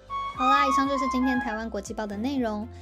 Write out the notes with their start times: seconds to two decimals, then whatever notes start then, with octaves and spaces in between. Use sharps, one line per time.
0.11 C#6
0.39 D#6
0.68 C#6
0.96 C6
1.24 G#5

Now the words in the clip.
好啦，以上就是今天台湾国际报的内容。